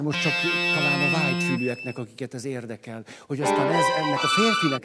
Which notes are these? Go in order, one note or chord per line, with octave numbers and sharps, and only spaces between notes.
F3 E7
G3 G#3 D4
C5 G5 B5
D6 E6 F#6